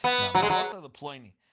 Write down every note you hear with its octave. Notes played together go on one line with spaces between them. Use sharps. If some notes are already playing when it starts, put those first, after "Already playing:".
B3
F#3
G#3
F#3